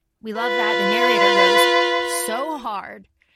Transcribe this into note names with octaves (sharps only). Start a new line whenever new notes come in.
F4 B4